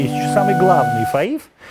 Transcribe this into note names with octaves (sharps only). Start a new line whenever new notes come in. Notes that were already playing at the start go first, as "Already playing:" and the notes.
Already playing: D3 B3 D4
F#5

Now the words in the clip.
есть еще самый главный ФАИВ,